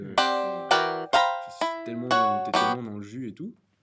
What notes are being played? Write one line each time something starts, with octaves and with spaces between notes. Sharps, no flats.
C4 G4 D5 F#5
E3 F#4 A#4 D5 G5
C5 F5 G5 A#5 B5
E4
F#4 C#5 F#5
F#3 B3 G4